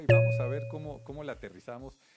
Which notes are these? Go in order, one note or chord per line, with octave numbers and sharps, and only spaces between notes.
A#2 C#5 D#7